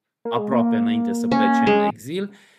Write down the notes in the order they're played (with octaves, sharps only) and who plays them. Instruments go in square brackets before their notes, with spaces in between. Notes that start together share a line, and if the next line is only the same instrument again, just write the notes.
[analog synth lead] A#3
G#3
A#3
[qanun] C#4
[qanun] G#3 [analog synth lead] G#4